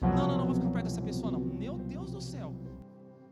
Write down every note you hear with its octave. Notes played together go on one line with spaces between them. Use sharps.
C2 B2 F3 F#3